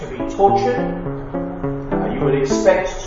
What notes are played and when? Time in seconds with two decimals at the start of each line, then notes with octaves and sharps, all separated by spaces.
0.20 C#4 E4
0.48 A#2
0.77 F3 C#4
1.06 C#3
1.34 F3 C#4
1.64 C#3
1.92 E3 G3 D4
2.21 D3
2.50 A3 E4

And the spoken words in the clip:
to be tortured, uh, you would expect